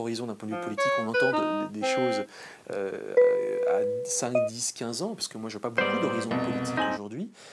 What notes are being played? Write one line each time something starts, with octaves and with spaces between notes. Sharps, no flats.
F3
C#5
B4
D#4
C4
B4
D#5
G#2 G3 B3 C5 D5
C2 F2 B2
D#1 C4 D#4 G#5 F#7